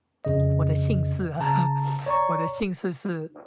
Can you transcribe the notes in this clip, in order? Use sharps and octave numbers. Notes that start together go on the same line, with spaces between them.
F2 C#3 D#5
C#3 A5 A#5
C#5 D5 A#5 C#6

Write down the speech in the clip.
我的姓氏啊，我的姓氏是